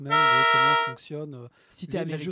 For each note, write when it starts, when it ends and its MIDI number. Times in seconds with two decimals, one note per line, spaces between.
0.11 0.90 70
0.11 0.90 76